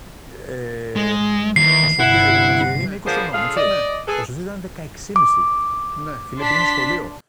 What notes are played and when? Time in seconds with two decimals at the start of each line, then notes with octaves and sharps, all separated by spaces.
0.96 G#3
1.56 D#2 E3 C7
1.99 G1 C3 E4 F#5
3.05 F3 A#3 B3 D4 G#4 C5
3.32 C#3 F4 G#4 A4 F5
3.56 D5 D#5
4.07 G#4 A4 B4
5.16 D6
6.39 D4 C6 B6